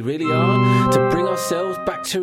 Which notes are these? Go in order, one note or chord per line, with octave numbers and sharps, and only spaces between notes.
B2 G3 C6 E6
G4 C5
D#5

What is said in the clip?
really are to bring ourselves back to